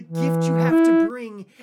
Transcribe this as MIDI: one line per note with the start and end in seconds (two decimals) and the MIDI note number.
0.07 0.69 52
0.70 1.03 64